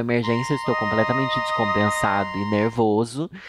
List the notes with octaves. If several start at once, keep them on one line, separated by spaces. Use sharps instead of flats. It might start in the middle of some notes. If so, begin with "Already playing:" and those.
A#5 C6
D#5